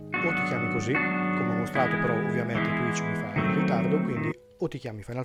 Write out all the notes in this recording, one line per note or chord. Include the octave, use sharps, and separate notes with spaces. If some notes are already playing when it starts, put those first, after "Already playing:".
F#3 B3 D4 F#4
F#3 B3 D4 F#4
E3 G#3 B3 E4
E3 G#3 B3 E4
D#3 F#3 A3 C4
D#3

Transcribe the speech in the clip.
o ti chiami così, come ho mostrato però ovviamente Twitch mi fa il ritardo, quindi o ti chiami Final